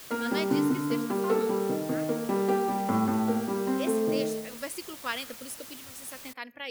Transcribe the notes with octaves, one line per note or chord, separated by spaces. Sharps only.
A#3 A#4
G3
D3
D3
A#3
G3
A#3 A4
G3
D#3
D#3
A#3
G3
A#3 G4
G3
A2
A2
A#3
G3
C4
A3
D#3